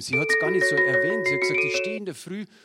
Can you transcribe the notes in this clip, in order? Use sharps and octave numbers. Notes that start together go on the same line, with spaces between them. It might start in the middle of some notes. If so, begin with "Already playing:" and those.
A4 D7
A4 A#6
F#4
C#5 A#6
F#4 A#6
C#5 A#6
F#4
F#4 C7
F#4 C#7
D7
A4 D#7
C#5 E7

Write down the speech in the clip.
Sie hat es gar nicht so erwähnt. Sie hat gesagt, ich stehe in der Früh